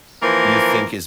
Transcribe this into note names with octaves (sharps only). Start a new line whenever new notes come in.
E3 F3 A#3 A#4